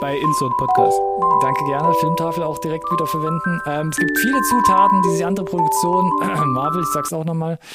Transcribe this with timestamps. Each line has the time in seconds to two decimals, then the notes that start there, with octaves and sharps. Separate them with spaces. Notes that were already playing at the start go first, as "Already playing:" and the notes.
Already playing: F#4 B4 D5 B5
0.24 C6
0.51 B5
0.69 F#5
0.77 G4 B4 D5 G5
1.22 C6
1.31 B5
1.84 E4 B4 D5 B5
2.84 D6
2.91 G4 D5 C6
3.09 C6
3.27 E6
3.44 G6
3.98 D4 F#4 A4 A6
4.16 G6
4.33 C6
4.51 B5
4.64 C6
4.78 B5
5.04 G4 D5
5.58 A5
5.76 B5
5.93 B5
6.11 D4 G4 D5 C6
6.38 D6
6.65 E6
6.82 D6
6.91 E6